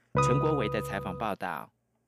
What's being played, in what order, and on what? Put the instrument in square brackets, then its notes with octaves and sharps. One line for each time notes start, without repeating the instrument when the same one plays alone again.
[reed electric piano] C#2 B4 D#6